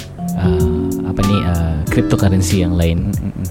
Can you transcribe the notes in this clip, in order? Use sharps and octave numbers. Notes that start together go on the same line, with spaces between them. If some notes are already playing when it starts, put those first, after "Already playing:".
F3
F#4
A#3
C#4
D6
E6
D#4
F2
D4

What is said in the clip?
uh, apa ni uh, cryptocurrency yang lain Mm-mm.